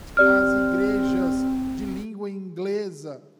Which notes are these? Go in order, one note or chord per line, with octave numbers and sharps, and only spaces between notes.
C4 G4 D5 F6